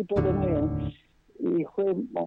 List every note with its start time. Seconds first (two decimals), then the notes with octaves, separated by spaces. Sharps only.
0.16 F1 D#2 A2 D3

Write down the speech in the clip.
y torneo. Y fue un